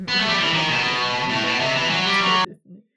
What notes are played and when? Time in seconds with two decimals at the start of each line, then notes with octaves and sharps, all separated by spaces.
0.08 B3
0.18 A3
0.28 G3
0.39 E3
0.53 D#3
0.69 B2
1.29 A2
1.45 B2
1.59 C3
1.75 E3
1.90 F#3
2.05 G3
2.21 F#3